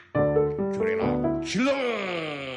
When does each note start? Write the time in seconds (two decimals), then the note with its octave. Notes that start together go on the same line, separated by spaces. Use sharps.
0.15 D2 D3 D5
0.36 A4
0.58 G3
0.80 A3
1.02 D2 D3 B3
1.24 E4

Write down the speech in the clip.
Curilok cilung